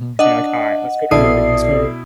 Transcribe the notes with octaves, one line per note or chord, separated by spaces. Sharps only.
D4 D#5 F#5
A#1 B2 E4 A4 D5 D#6 C7